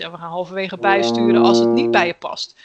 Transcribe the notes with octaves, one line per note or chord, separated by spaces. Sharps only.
A#2